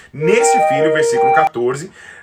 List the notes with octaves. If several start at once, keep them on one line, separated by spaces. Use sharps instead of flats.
A#4
G5
D#5
A#4
A#4
G5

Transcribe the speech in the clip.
Nesse Filho, versículo 14,